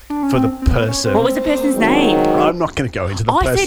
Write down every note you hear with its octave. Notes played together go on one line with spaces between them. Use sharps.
D4
C#4
C4
C4
B3
C#4
C4
G#2 D#3 F#3